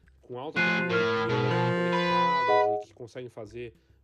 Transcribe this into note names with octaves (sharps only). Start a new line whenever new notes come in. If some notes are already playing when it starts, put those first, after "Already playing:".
F3 A3 G#5 F#6 C7 D#7
A2 A#4 F6
G#2 B2
F3
B4
G#4 D#5 F#5